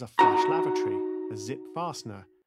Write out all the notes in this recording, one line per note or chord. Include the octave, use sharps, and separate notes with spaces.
D#4 F#4 A#5